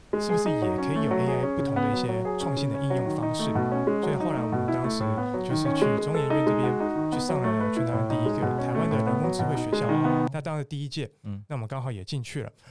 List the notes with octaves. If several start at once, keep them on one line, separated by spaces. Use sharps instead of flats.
G#3
G#4
D#4
F#3
C#4
A3
F#3
G#4
C#4
C#3
B3
F#3
F#3
G#4
C#4
C#3
C#4
F#3
D#3
D#4
A3
B2
C#4
G#3
F#3
D#4
A3
B2
E4
A3
A2
B3
F#3
D#3
C#4
G#3
G#3
A4
D#4
G#3
F#4
D#4
D#3
B3
F#3
A3
B4
E4
A2
D#4
G#3
B2
C#4
A3
A2
B3
F#3
B2
D#4
G#3
D#3
B3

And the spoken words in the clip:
是不是也可以有 AI 不同的一些创新的应用方式？所以后来我们当时就是去中研院这边去上了全台湾第一个台湾的人工智慧学校，那当时第一届，嗯，那我们刚好也进去了，